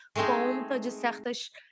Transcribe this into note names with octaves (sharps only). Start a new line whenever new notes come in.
G#3 A3 C4 D#4 G#4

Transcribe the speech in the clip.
conta de certas